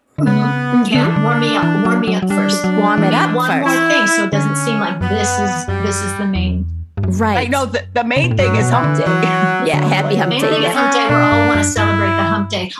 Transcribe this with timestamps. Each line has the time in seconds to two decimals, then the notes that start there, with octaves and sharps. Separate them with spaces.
0.18 D3
0.27 C#3 B3
0.95 D3 D4
1.05 E3
1.16 D3
1.62 E3
1.85 F#3
2.07 F#3
2.22 F#3
2.30 G3 D4
2.64 F#3
2.98 E3
3.65 E4
4.32 D3 C#4
5.01 F#2 B3
5.68 F#2 G3
6.35 E2
6.97 G2
7.03 F#2
8.16 C#3
8.24 B2
8.31 A2
8.39 G2 F#3
8.54 A2
8.61 B2
8.73 E3
8.84 D3
9.06 E3 F#3
9.73 D3 F#3
10.41 A3
10.75 C#4
11.09 B2 D4
11.32 G2
11.55 F#2
11.77 G2 E4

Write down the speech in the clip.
Mm-hmm. Mm-hmm. Yeah, warm me up. Warm me up first. Warm it up One first. more thing, so it doesn't seem like this is this is the main. Right. I know the, the main thing is hump day. Yeah. Happy hump day. Main day. thing is hump day. We all want to celebrate the hump day.